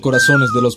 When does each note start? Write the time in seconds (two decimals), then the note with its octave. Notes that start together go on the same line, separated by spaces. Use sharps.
0.14 G6
0.34 F6
0.50 D#6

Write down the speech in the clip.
corazones de los